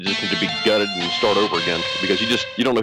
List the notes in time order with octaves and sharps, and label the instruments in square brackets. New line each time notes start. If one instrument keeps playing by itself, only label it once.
[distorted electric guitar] A3
F5
B3 C6
C5 C#5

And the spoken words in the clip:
just need to be gutted and start over again because you just you don't know